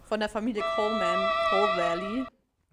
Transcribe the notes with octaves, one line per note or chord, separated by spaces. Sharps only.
E5 D6